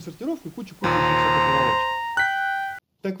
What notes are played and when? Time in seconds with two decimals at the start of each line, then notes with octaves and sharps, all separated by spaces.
0.84 D#2 A#2 C5 A#5
2.17 G5 F#6 B6